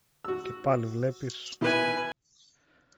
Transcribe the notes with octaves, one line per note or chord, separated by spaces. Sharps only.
F#4 E6
B2 E4 B4 G#5